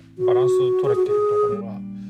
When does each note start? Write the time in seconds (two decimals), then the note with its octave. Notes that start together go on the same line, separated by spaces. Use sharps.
0.18 F#4
0.85 G#4
0.95 F#4
1.07 G#4